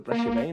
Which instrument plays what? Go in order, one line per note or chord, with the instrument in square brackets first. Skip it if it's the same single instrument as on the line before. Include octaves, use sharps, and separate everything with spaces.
[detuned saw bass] A#3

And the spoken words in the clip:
para chegar em